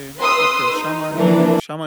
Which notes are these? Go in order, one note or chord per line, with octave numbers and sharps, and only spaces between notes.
B4 C6 D#6 E6
D#4
E3 F3 A#3 D4